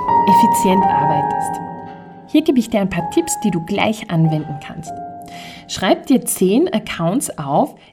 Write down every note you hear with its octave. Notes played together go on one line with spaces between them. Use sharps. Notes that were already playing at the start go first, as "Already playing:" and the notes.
Already playing: B5
A#5
A#5
A#5
G5
G#5
G5
G#5
G5
F5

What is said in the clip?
effizient arbeitest. Hier gebe ich dir ein paar Tipps, die du gleich anwenden kannst. Schreib dir zehn Accounts auf,